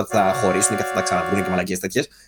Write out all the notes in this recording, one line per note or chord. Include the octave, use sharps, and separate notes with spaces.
F#4 C#5 D5 F5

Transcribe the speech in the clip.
ότι θα χωρίσουν και θα τα ξαναβρούν και μαλακίες τέτοιες.